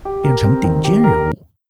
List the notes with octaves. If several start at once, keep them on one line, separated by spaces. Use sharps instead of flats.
G4
A#4
C4
D#3
G4
A#4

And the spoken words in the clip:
变成顶尖人物。